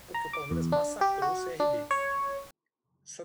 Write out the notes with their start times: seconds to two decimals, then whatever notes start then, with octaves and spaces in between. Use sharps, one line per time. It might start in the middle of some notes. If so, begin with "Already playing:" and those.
0.14 A#5
0.33 D6
0.51 E2
0.72 D4
1.01 G4
1.22 F#4
1.60 D4
1.91 C#5